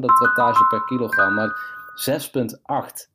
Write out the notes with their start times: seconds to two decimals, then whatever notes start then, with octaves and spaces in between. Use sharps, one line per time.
0.09 C6 E6
0.24 D#6 F#6
0.40 B5 D#6
0.56 C6 E6
1.13 G6
1.19 D#6 F#6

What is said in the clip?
Dat wattage per kilogram. Maar 6,8.